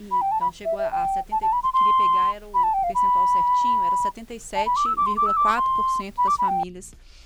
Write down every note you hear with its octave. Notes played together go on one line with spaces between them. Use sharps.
B5
G5
A5
B5
E5
E5
G5
A5
A5
B5
C6
C6
B5
A5
G5
F5
B5
A5
B5
D6
E6
D6
C6
D6
E6
D6
C6
B5
D6
B5
G5